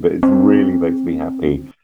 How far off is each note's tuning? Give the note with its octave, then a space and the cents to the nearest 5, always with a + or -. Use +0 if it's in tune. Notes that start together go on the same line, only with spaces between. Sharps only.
C4 +10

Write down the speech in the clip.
but it really makes me happy